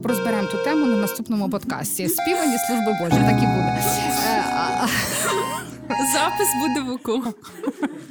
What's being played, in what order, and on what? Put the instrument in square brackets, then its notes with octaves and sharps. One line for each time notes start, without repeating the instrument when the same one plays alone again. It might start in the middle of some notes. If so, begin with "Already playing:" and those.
Already playing: [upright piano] C3 F3 G#3
[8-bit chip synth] A#4 C5
F5 G5
[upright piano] C#2 B2 G#3 [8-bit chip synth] F#5 G#5
[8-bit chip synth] A#5 C6
G#5 A#5